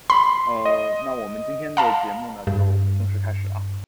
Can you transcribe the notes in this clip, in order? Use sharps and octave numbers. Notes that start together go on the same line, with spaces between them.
B5 C6
D#5
F5 A5 A#5
G2